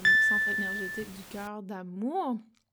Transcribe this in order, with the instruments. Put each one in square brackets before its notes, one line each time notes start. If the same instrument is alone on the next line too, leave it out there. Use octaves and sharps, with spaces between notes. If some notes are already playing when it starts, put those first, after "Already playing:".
[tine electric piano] A6